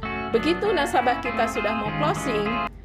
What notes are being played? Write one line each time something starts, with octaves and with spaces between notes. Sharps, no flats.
A3 C#4 F#4
F#3 B3 D4
A#3 D4 F#4
A#3 C#4 E4
A3 C4 F4 G#4
C4 F4 G#4 C5
D#3 G#3 C#4 F4
E3 G#3 C#4 F4
A3 C#4 F4 G#4 C5